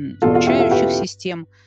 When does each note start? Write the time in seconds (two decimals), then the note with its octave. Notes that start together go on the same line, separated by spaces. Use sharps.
0.22 E2 B2 G3 F4 A4
0.34 F4 A4
0.46 E4 G4
0.59 F4 A4
0.71 G4 B4